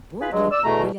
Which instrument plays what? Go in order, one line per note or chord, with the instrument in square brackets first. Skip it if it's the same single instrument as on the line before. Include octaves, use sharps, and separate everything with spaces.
[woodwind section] F4 G#4 B4
[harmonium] G2 G#3 [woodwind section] F#3
[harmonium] D5 [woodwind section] E6
[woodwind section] E2 B2 [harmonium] A3 A#5